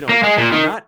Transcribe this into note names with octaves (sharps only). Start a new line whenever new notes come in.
A#3
G#3
A#2
D#3